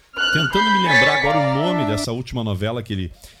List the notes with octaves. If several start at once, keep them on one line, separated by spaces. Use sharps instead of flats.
F6 F#6
B5 G6 C7
C#5 G#5 A6 B6 C#7
D5 F5 A#5
D4 E5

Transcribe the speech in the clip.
tentando me lembrar agora o nome dessa última novela que ele.